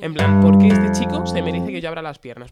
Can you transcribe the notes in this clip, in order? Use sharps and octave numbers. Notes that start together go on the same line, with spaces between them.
G2
F2